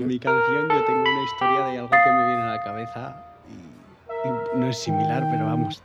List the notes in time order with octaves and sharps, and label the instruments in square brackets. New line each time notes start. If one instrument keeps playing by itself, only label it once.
[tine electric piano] A#4
A4
B5
G4
[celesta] F5 D#6 A6 C7
[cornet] A#4 [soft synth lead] E5
[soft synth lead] D#3 [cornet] G5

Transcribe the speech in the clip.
yo- mi canción yo tengo una historia de algo que me viene a la cabeza y, y no es similar, pero vamos,